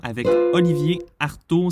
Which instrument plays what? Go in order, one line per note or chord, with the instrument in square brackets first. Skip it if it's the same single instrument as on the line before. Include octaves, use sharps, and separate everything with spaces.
[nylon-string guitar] F4 B4 C5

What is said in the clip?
avec Olivier Artaud.